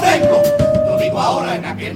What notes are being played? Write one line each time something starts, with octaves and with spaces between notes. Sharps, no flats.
E4
D5
D#5
F3